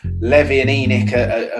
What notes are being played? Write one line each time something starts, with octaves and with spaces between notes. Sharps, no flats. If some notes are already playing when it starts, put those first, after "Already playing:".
F1
A2
G#2
G1